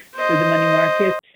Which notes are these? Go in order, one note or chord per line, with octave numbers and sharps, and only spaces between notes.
C5 D#5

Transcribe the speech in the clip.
for the money markets?